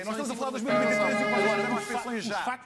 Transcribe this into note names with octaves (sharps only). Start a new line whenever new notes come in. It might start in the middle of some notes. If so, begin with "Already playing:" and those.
D2 A3 G#4 D#5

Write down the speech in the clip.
é, nós estamos a falar de 2023 e o que vocês fizeram as pensões já.